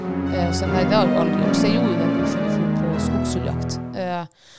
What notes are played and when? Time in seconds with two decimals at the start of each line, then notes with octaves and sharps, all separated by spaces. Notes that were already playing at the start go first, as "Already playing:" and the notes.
Already playing: F2 C#3 F#3
0.26 F#5
0.64 G2 D#3 G3 B3 F5
1.02 D#5
1.40 A#2 F3 A3 C#4 D5
2.17 D#2 D#3 G#3
2.92 E2 B2 E5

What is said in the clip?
Eh, så nei, det har jeg jo aldri gjort. Så jeg gjorde jo det nå før vi for på skogsulljakt, eh,